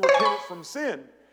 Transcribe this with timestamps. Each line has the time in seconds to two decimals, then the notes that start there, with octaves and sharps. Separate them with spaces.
0.03 C5
0.09 C#5
0.14 G#5
0.20 C#6
0.25 B5